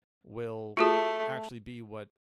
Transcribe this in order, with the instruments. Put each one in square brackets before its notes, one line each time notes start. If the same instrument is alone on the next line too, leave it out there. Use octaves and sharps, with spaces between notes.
[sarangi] A3 [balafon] F4 F#4 G#4